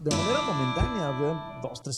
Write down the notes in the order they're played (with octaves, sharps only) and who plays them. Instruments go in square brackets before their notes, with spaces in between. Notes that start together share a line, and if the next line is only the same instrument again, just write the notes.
[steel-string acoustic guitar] D4 E4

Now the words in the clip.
de manera momentánea, de dos, tres